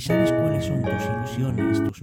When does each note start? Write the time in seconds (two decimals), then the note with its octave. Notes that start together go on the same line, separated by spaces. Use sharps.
0.06 C#3
0.10 B2 E4 G#4 D#5
0.19 A#2
0.28 B2
0.38 A#2
0.47 G#2
0.56 E2
0.65 F#2
0.74 G#2
0.84 F#2 G#4 C#5 G#5
0.96 G#2
1.09 A#2
1.21 B2
1.30 A#2
1.49 F#2
1.58 G#2 C#4 E4 G#4